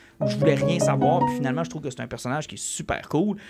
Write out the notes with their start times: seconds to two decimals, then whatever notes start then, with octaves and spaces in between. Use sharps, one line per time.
0.21 G#3 D#5
0.42 C#3 C#5
0.61 G#3 C#5
0.81 C#3 D#5
1.01 B3 F#5
1.20 B3 A#5